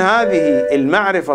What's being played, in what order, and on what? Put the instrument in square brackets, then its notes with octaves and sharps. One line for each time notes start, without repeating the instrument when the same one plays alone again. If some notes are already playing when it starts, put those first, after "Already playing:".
[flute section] B4 D5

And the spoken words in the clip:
هذه المعرفة